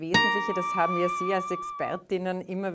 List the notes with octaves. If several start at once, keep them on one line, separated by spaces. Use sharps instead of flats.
A#5 D6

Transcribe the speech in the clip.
Wesentliche, das haben ja Sie als Expertinnen immer